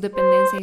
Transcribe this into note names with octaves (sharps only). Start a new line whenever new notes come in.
C5